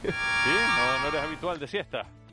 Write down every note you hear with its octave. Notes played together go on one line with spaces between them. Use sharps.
G5 A#5 C#6 D6 F6 G#6